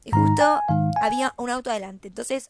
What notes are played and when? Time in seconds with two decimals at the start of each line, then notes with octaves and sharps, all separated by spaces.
0.12 G#2 D#3 G#3 D#4 A#5
0.41 G#5
0.69 G#2 D#3 G#3 D#4 F5
0.96 G#5